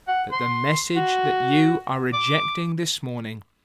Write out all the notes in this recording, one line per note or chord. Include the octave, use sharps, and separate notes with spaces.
F#5
C6
F#4
D6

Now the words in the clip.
that the message that you are rejecting this morning